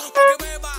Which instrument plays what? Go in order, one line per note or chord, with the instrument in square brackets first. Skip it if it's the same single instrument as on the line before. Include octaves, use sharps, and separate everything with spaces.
[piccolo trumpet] C#5